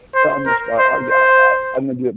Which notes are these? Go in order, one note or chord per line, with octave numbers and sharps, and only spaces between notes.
C5
A#4
C5
C5